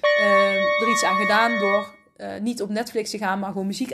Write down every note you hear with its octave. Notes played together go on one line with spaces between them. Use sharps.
D5 C#6 A#6 C#7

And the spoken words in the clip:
uh, er iets aan gedaan door uh, niet op Netflix te gaan, maar gewoon muziek